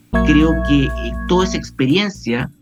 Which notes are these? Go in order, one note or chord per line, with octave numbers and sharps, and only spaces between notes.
A#1 F#3 A#3 E5 C#6 G#6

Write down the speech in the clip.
creo que eh, toda esa experiencia